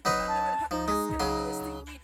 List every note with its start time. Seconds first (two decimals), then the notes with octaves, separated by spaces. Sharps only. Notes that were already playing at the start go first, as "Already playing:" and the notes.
0.05 F#3 D#4 B4
0.28 A5
0.71 F3 D#4
0.88 G#3
1.20 C#3 F#3 C6